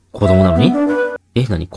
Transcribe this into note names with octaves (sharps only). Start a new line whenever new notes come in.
E5
B3
D4
B4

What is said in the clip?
子供なのに？え、何？